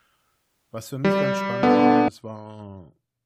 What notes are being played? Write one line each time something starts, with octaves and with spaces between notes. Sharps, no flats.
G3
D3 B3